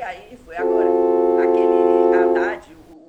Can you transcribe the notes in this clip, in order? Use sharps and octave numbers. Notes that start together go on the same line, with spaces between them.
C4 F4 F#4 A4